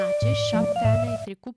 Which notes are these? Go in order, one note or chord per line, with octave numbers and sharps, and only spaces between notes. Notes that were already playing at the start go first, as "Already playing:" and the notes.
Already playing: D5
A2
F3 A3
F5
A2 E5
E5